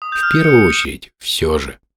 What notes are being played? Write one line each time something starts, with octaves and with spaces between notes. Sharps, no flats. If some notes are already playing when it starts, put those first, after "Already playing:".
D#6
G6
F6
C#7
C#7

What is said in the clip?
В первую очередь, все же,